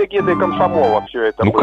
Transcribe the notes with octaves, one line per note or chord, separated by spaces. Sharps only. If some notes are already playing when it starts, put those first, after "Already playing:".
A2 G3 D4 D6
C6
D6
F#5
G2 E5
A5
G5